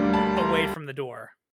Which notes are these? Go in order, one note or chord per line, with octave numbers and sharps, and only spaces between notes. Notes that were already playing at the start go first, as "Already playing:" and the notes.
Already playing: D2 D3 G3 A#3 D4
A5 B5
A#5 C6